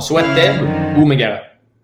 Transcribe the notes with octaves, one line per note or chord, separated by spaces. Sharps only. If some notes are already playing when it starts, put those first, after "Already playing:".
C#3 E4 F5
F#2 D3 D#3 F3